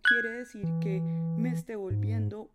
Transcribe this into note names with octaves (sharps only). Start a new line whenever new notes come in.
F#6 G#6
E3
G#2